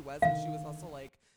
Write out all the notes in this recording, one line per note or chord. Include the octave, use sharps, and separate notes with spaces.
D3 D#3 F5